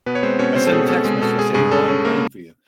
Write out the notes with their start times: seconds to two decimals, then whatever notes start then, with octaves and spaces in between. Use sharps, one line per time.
0.06 B2 B3 B4
0.15 C#5
0.23 G#3 C4 C5
0.39 B2 C#4 C#5
0.55 B2 C4 C5
0.67 A4
0.73 B2 G#4
0.89 B2 A4
1.05 G#3 G#4
1.22 B2 A4
1.39 G#3 G#4
1.54 G2 G#4
1.71 C#4 A4
1.88 C#4
2.05 A#3 A#4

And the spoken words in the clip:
I send a text message. I say, "Hey, brother, I'm praying for you.